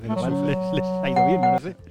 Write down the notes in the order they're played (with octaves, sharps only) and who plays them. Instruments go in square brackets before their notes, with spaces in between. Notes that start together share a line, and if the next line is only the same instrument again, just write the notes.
[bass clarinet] A3
F#3
F3
F#3
[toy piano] F#5
F#5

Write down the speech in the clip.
pero igual les, les, ha ido bien, no lo sé.